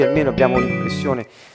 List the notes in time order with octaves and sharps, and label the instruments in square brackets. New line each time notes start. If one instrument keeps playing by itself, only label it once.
[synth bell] B4 C#5
[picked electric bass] A1 E3
[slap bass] F#3
[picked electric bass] C#2 A3 [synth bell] D#6 B6 D7
[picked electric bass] A2 C#3 E3
F#2 D3